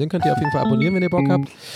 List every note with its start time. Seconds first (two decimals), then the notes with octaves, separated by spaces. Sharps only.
0.22 F#5
0.45 A5
0.65 A3
0.82 C#7
1.18 C#3